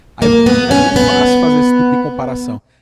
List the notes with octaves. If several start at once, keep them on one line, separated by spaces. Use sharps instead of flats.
A#3
B3
C#4
B3